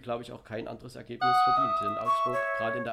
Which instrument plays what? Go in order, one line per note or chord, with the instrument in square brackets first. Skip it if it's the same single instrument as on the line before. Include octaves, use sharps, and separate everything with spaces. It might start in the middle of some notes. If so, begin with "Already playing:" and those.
[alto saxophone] F#5 [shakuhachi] D#6
[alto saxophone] E5
[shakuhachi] C#6
C#5